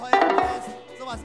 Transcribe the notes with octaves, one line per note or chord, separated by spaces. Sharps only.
G4
E3
G3
F#4